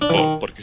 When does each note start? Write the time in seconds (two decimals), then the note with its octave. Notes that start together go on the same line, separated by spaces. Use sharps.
0.02 D4
0.10 E3
0.18 D#3